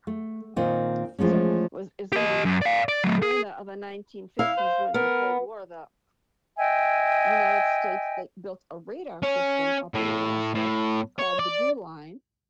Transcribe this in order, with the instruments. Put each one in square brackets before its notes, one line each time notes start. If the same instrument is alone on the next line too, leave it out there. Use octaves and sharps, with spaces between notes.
[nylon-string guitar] A3
A#2 D#3 C4 D#5
E3 F3 G#3 A3 C#4
[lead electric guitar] G4 D#5
F#2
D5 F5
D5
F#3 A3
G#4
[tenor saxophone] E4 [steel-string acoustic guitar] F5
[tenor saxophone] C5
[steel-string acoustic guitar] B3 [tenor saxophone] A#4
[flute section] D#5 E5 G5 G#5
[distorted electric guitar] C#4
A2
A2
C#5
D5